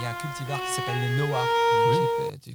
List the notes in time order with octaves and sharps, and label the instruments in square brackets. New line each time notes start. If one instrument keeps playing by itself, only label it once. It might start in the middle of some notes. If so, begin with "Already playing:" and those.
Already playing: [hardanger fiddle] F4
F#4
G#4
A#4